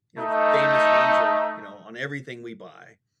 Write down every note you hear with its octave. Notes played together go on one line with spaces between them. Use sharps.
A3 D#4